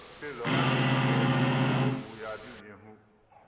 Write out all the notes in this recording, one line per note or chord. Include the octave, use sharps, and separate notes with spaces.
D2 C3